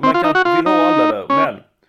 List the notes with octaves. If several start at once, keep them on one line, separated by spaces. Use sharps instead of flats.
C4
F4
D#4
F#4
F4
D#4
C#4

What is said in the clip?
man kan, vill ha alla där. Men